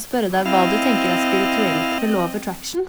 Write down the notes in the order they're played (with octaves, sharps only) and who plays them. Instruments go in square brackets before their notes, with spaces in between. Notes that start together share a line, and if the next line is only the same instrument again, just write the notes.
[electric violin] C4 D#5 [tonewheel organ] E4 F5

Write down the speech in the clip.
spørre deg hva du tenker er spirituelt med of attraction.